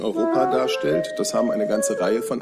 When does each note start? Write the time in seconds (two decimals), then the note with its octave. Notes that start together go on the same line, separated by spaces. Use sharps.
0.13 E4
0.32 F#4
0.52 A4
0.72 C5
0.92 D#5
1.71 C#5
1.98 A4